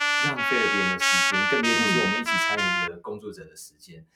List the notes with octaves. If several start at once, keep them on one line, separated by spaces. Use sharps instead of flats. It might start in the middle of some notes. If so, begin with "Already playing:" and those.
Already playing: D4
C#4
C#4
D4
D#4
E4
F4